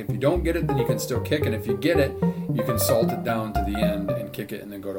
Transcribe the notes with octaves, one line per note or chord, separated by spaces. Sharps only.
C3
C2
D#3
G#4
A#4
D#3 C5
G2 A#4
G2 G#4
C3 G4
F2 G4
F3 A#4
D3
C5
D5
G2
D5
D#5
F3
F5
A#2 F5
C2 F5
F5
F3 D#5
C3 D5